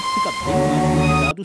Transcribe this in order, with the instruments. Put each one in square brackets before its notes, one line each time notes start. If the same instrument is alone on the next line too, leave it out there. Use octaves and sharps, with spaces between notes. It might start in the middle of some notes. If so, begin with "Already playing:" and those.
Already playing: [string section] C6
D#2 D3 F#3
D#6